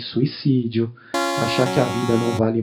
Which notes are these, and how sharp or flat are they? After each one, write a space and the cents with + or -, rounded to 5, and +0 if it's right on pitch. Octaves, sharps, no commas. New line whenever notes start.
C#4 +0 F4 -20
F#3 +0 C#4 +0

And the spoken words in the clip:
suicídio, achar que a vida não vale